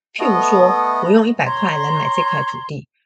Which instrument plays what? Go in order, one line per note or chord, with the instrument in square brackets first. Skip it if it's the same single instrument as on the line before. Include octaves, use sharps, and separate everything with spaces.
[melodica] A3 B3 D#5
[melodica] C#5 A#5 [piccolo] C6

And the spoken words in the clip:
譬如说，我用一百块来买这块土地，